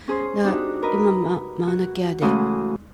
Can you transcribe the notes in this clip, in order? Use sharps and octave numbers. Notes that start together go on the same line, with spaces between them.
C#4 G#4 C5
D4 D#4 F#4 G4
A#4 B4 D#5
F#4
C#3 E3 G#3 A3 F#4 D#6